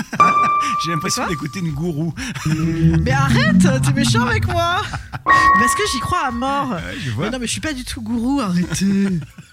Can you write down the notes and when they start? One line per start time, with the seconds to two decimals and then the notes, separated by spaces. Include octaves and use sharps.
0.20 D6
2.45 D#3
2.63 E3
2.81 D#2
3.09 C3
3.30 A#3
3.46 F#3
3.63 C3
3.82 C3
3.97 A#3
4.09 A#2
4.32 F#2
5.26 C6 C#6 A#6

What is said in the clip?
Hein J'ai l'impression d'écouter une gourou. mais arrête, t'es méchant avec moi. Parce que j'y crois à mort. Ouais. Mais non, mais je suis pas du tout gourou, arrêtez.